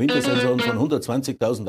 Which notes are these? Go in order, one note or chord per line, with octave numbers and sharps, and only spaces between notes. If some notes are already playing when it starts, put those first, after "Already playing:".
B3
C#4
B3
A#3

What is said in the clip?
Wintersaison von 120.000